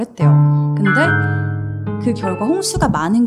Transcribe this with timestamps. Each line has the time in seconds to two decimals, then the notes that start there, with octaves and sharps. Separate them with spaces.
0.20 D3 C4
0.85 D6 E6 F#6 G#6 A6 C7
1.04 G#2 G6
1.86 G#3
2.23 A4 E7